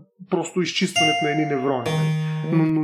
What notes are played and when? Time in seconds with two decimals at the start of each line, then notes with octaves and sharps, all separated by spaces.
0.96 F5
1.86 D#3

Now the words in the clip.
просто изчистването на едни неврони. Нали. Но, но